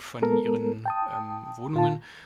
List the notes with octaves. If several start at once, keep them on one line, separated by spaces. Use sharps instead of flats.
G#3 B3 A4 A#4
G5 A5 D#6
A#2 F4 F5 A5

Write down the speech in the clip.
von ihren ähm, Wohnungen.